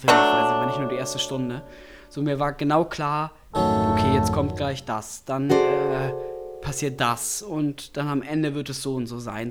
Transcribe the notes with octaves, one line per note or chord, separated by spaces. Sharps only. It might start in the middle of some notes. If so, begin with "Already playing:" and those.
F#3 A3 D4
G#1 F2 D#3 F#3 A3 C#4 A4
F#4 G#4 A4 C5 D5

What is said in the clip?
Film war vorhersehbar, nicht nur die erste Stunde. So mir war genau klar, okay, jetzt kommt gleich das, dann äh, passiert das und dann am Ende wird es so und so sein.